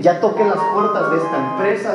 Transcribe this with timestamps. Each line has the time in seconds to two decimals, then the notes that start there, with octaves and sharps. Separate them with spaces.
0.13 F4
0.34 F4 G5 A#5
0.50 D#6
0.56 G#4 A#5 C#6
0.70 C#6
0.77 D#4 C6 D#6
0.98 G4 C#6 F6
1.19 D#4 G#5 C6
1.41 D#4